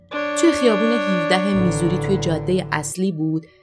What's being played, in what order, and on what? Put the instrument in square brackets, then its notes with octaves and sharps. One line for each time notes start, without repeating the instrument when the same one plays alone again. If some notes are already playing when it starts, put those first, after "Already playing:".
[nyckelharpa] D4 C#5
[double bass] A1 D3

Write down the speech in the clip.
توی خیابون 17 میزوری توی جاده اصلی بود